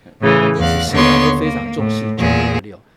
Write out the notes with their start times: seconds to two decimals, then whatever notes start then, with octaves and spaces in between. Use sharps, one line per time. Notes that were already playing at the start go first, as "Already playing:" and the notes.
0.20 A2 C#3 E3
0.58 E2 F5 F#6
0.91 D#2 D3 B3 C#5 C6
1.42 A#3
1.78 A2
2.17 E2 A#2 G#4